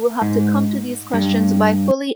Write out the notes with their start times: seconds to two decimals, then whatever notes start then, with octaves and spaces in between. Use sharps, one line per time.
0.22 G#2
1.14 G2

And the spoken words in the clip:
will have to come to these questions by fully